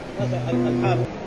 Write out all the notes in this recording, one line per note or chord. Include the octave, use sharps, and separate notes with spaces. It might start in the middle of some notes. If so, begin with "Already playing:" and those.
B2
B3 F4
B2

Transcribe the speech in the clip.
مثلا الحافظ.